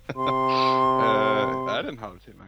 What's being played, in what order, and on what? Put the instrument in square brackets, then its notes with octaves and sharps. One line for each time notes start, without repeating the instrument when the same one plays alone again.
[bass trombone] C3 [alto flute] C6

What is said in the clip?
uh, är det en halvtimme?